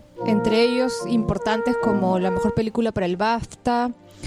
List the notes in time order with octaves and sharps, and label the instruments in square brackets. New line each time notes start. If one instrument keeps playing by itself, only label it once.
[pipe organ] A#2 F3 A#3 D#4 [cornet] A#4
[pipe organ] D#3 F#3 A#3 F4
[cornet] A#4
[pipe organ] A#2 G#3 B3 D#4
[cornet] A#4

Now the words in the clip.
entre ellos importantes como la mejor película para el BAFTA,